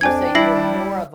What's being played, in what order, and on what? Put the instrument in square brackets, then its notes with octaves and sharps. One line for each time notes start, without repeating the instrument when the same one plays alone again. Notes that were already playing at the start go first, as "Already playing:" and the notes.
[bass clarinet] F2 [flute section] D4 G5 [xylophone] C5 G#5 G#6
[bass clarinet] G3 [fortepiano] E4 [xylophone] A#6 C7 F#7